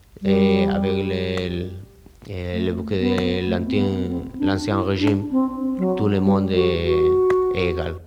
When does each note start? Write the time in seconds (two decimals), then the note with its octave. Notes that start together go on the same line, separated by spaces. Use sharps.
0.22 G3
2.53 A3
3.00 B3
3.46 A3
3.67 C4
3.76 B3
4.08 C4
4.39 D4
4.70 E4
5.00 D4
5.31 C4
5.78 F#3
6.24 G3
6.56 F#4
6.86 F#4